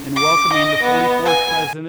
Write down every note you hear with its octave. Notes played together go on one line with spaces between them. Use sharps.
D6
D#5
B3
G#5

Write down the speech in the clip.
in welcoming the 44th President